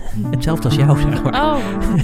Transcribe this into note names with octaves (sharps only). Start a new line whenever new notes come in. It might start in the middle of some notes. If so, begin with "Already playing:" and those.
A2
B2 D4
A2
A2 D3
D4
D4
A2
G3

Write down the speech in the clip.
hetzelfde als jou, zeg maar. Oh,